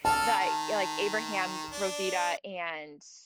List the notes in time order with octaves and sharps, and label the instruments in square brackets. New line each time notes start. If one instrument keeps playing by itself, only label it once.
[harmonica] D3 A4 F6 [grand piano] A5
[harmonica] D#3
D4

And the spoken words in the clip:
The like Abraham, Rosita, and